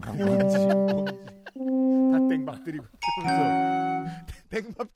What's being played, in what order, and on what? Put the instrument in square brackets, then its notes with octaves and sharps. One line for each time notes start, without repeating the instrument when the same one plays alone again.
[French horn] G3
C4
[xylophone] G#5 A#5 C#7
[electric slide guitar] E3 F#3 C#4 [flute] F#5 [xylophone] G6 D7